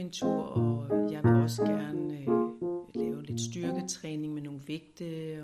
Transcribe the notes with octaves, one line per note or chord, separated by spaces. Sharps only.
G#3 C4
A#2
G#3 D#4 G#4
A#2
G#3 D#4 G#4
F3
A#3 F4 G#4
F3
A#3 F4 G#4
A#2
F#3 C4